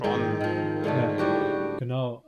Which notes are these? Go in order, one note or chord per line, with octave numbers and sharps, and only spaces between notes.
G#2 D#3 C4
D#3 F3
G#2 D3 D#3 A3
A2 G3 F#4 G4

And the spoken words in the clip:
Tron äh, Ja. irgendwie. Genau.